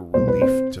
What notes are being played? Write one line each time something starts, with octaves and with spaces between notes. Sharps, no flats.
C2 B2 C5
B4
C4 C5